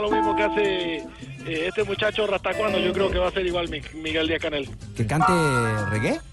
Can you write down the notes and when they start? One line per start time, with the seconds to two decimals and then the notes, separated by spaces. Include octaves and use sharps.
0.11 E4 A5
2.52 E3 D5 E5
2.68 A1 E2 G#2 F#3 G4 D5
2.98 A#1 F#2 C3 G3
5.20 F#5 A#5 C#6 D6 E6 F6
5.64 G#6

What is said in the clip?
lo mismo que hace eh, este muchacho Rastacuando, yo creo que va a ser igual Mi- Miguel Díaz Canel. ¿Que cante reggae?